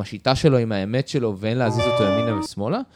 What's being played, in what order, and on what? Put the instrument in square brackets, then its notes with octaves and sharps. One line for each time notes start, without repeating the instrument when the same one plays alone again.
[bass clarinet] B2
[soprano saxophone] D5
[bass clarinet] F#2
D#4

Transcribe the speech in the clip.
השיטה שלו, עם האמת שלו, ואין להזיז אותו ימינה ושמאלה.